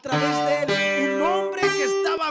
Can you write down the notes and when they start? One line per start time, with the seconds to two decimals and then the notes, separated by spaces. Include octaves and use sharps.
0.12 D3
0.68 G3
1.63 G4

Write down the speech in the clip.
través de él, un hombre que estaba